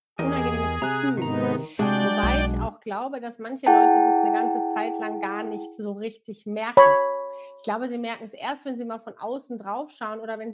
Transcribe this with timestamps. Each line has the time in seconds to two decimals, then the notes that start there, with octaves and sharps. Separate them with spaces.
0.19 E2 G4 G#4 A#4 D#5
0.82 C3 A#5 F#6
1.17 G#2 D#3 B3 D#4 A#5
1.79 C3 G#3 D4 F#4 G#4 D5 G5
2.23 B1
3.66 E4 G#4 F#5 G5 A5
6.77 C#5 B5